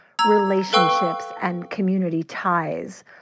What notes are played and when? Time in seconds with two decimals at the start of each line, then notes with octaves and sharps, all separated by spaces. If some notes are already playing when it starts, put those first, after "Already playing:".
0.19 A#5 E6 G#6
0.73 A4 B4 F5 G5 C#6 E6